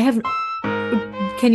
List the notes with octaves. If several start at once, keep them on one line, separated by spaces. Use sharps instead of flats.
C6 E6
G#2 A#4
C5